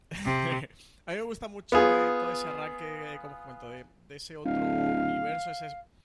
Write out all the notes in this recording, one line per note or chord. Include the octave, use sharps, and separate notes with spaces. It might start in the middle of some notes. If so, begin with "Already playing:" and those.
C3
B3 F4 G#4
D1 F5